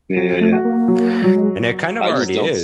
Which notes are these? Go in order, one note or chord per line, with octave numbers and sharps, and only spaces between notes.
F#3
A3
F#4
A#3
F#3
F#3 G3
G#3